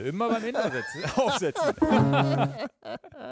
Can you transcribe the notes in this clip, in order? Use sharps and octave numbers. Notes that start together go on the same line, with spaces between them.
D#4
A3
C#3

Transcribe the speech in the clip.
immer beim Innensetzen, aufsetzen.